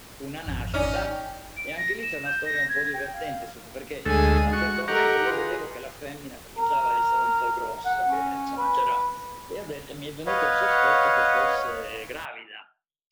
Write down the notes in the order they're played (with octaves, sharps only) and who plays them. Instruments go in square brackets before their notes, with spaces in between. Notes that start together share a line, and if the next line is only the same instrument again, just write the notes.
[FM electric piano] G#1 F2
[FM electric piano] G#1 D5 F6 [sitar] C#4 D#4
[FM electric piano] G5
[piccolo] D7
A#6
E7
G6
A#6
G#6
G5
F5
[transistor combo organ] D2 A4 [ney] G#3 [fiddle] G#4 G#5
[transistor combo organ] F#4 [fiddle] C#6
[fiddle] D#4 A#4 [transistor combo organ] G4 F#5 A#5 [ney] A4
[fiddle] F4 G#4 [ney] B4
[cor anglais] A#4
F#5
C#4
B4
[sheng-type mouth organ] B4 C#5 D#5 F5 F#5